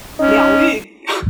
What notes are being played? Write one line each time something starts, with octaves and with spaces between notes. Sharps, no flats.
C#4 D#4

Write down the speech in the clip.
疗愈。